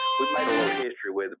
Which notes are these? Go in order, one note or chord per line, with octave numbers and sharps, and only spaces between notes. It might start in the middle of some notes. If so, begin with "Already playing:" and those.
Already playing: C5
C4
D4
F4
G4